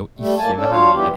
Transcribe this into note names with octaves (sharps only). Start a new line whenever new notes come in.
G3 A3
A2 A#3 G#5 A5
C#4 D4 A4
F#3 D4 F4 C#5 F5
E2 E3 G3 B3 G4